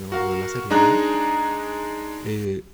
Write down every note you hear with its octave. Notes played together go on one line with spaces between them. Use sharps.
F#4 A#4 F5
G#3 D4 D#4 G#4 A#5 F#6